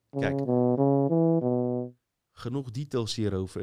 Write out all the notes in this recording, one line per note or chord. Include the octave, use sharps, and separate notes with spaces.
C#3
B2
C#3
E3
B2